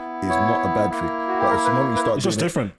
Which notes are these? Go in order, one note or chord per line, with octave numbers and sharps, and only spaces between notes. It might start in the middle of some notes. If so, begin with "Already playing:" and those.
Already playing: B3 E4
C#5
A#3 E4
F#4
G4
A#4
B4
C#5
B4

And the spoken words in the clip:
is not a bad thing. But the moment you start It's just it, different.